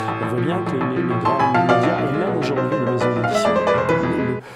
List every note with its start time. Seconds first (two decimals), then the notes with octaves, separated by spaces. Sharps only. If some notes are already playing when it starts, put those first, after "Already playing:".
Already playing: A2
0.08 A1
0.23 A1
0.37 F3
0.51 A2
0.67 A1
0.81 A1
0.96 F3
1.10 A2
1.25 A1 A5 C6
1.39 A1 G#5 B5
1.54 F3 F5 A5
1.69 B2 D5 F5
1.83 B1
1.98 B1
2.13 G#3
2.27 B2
2.42 B1
2.56 B1 C5
2.72 G#3 C5
2.87 B2 C5
3.00 B1 B4 D5
3.16 B1
3.24 F5
3.31 G#3 E5
3.45 F2 D5
3.56 C5
3.60 G#3
3.67 B4 D5
3.74 F1 C5
3.89 E3 B4
4.03 F2
4.19 G#3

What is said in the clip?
on voit bien que les, grands médias, et même aujourd'hui les maisons d'édition, le,